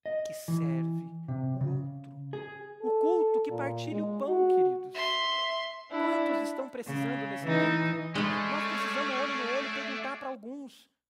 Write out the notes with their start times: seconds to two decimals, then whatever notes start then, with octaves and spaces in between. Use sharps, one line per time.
0.06 D#5
0.48 E3
1.28 C3
1.61 C#3
2.33 G#4
2.82 A4
3.50 A#2
3.91 G#3
4.28 F#4
4.94 E5 C6
5.90 D4 E4
6.87 C#3
7.45 E3 D#4
8.15 G#3 A3 C#4 F#4 G#4 D5 B5